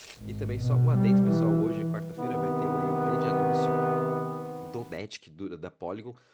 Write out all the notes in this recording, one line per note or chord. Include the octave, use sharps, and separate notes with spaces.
G#1
B2
G3
E3
C3 D#3 B3